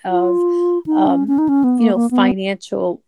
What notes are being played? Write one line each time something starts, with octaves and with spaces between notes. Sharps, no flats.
F4
D#4
C#4
C#4
D#4
C#4
B3
A#3
A#3
B3